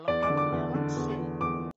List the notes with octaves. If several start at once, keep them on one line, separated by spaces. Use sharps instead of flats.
E2 D5
D6
D3
D6
E2
D3
E2
E3
E2 D6